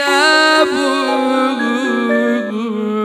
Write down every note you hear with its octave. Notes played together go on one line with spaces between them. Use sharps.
F#4 G#5
C#5
F#4
C#5
B4 G#5
D4 F#6
D4 G#6
F#4 G#6
D5 A6
G#6